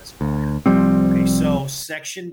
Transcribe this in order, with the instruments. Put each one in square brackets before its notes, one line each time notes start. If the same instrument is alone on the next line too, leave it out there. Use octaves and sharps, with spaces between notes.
[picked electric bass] D2
C2 F3 G3 C4